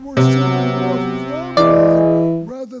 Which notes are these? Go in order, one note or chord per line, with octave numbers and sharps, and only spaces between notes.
C3 F#3 B3
E3 G#4 D5 D#5